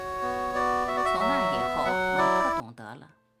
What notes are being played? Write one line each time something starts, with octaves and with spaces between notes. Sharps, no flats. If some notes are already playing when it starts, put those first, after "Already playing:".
Already playing: F#4 C#5
B3
F#4 D5
F#4 E5
D5
E5
F#3 E5
B3
F#3 F#5
E4 D5